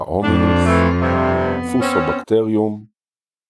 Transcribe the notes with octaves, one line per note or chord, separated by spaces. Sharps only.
F2 D4 F4
E3 A3
G2 C3
B3
C4 C#4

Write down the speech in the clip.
הומיניס, Fusobacterium,